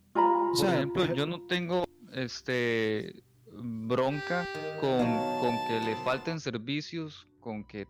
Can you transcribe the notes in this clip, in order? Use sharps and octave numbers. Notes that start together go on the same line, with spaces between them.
F4 G#5 A#5 B5
G4
D#3
B2 F#3 D#4 C#5 F5 A5
B3 C4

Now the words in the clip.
Por ejemplo, yo no tengo este bronca con, con que le falten servicios, con que